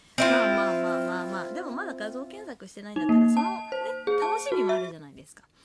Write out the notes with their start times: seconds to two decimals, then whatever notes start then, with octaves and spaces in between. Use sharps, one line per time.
0.18 C4 E4 F4
2.96 D#4
3.09 A#3
3.37 A5
3.72 C5
4.07 G#4
4.22 A5
4.52 F#4
4.69 E5